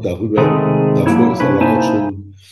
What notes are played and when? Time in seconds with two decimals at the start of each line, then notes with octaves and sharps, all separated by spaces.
0.37 C3 D#3 G#3 A3 G#4 A4
1.06 F#3 A#3 C4 D4 E4 C#5
1.40 C3 C#4 D4 B4
1.60 A#3 D#4 E4 C5 G#5 A5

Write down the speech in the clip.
Darüber Davor ist aber auch schon